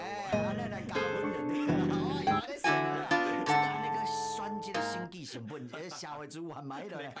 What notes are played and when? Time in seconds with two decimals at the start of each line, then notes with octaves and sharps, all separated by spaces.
0.32 F#1 A#2 G#3 D#5
0.95 G#4 A4 C5 F#6
1.23 D4 C#6 C#7
1.68 F#1 E3 G3 B3 F#4
2.27 D2 G#2 G#4 G5 E6
2.64 D3 E4 F#4 G#5
3.11 B3 D4 F4
3.46 G#2 D3 A4 F#5
4.74 G#2 A#3